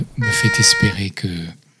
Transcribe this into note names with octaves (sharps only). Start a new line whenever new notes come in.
A#4